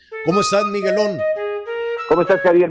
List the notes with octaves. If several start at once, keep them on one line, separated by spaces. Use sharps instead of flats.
A4
D#6
D#5
D#5
G#4
A#4
E6
C#5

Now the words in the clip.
¿Cómo estás, Miguelón? ¿Cómo estás, Javier?